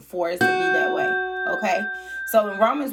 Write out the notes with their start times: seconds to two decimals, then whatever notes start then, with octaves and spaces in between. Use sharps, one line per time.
0.41 F#4 G6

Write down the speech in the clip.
for us to be that way. Okay. So in Romans